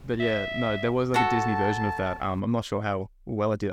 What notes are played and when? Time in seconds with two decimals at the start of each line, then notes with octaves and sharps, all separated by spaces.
0.20 E5
1.14 F#4 A4 A5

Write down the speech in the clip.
but yeah, no, there was like a Disney version of that. Um, I'm not sure how well it did.